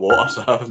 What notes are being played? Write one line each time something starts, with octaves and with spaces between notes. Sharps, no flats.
F6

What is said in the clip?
water. So having